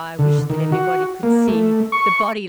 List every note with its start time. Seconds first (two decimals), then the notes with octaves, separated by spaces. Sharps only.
0.19 D3
0.50 D#3
0.72 F#4
1.23 A#3
1.48 A3
1.92 C#6